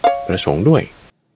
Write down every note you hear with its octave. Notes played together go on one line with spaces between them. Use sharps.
C#5 F5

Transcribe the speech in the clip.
ประสงค์ด้วย